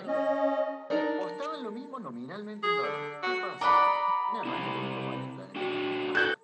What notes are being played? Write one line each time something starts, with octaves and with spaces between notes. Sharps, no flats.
C#4 D#5
D4 D#4 A#4
G#4
D3
F#4
D5 D#5 F#5 A#5 B5
C3 C4 E4
D4 F#4 G5
B3 F#4 A4 F#6 G6